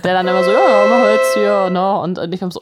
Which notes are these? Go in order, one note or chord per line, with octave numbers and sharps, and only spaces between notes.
C5 E5